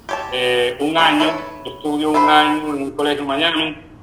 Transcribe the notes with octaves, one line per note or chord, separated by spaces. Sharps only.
G4 C#5 A5
A3 D4 G#4 A#5
E4 A4 B4 C#5
E3 A4 B4 C5 B5